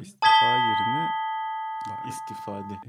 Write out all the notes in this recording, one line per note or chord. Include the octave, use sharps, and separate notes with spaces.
A5 D#6 G#6 B6 G7